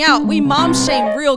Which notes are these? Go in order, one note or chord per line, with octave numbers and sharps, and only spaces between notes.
D4
G#3
C#2
B2 G3 B3 C4 C6
C5 D#5 G#5
C#5 D#5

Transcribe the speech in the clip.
out. We mom shame real